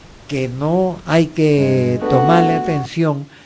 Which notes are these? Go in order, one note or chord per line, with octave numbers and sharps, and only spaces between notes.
G2 G#3
A3 B3 D4 F#4